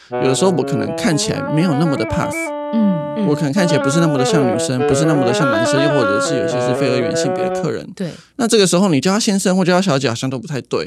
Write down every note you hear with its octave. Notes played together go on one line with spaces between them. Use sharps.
B2
B2
C#3
E3
G#3
A3
C#4
D4
C#4
B3
C#4
E4
D4
D4
E4
D4
D4
D4
C#4
C#4
D4
B3
A3
F#3
E3
D3
C#3
E3
F#3
G#3
C#4
E4
D4
E4
D4
C#4
E3
B2
C#3
E3
E3
F#3
F#3
F#3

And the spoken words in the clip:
有的时候我可能看起来没有那么的 pass。嗯，我可能看起来不是那么的像女生，不是那么的像男生，又或者是有些是非二元性别的客人。对，那这个时候你叫他先生或叫他小姐，好像都不太对。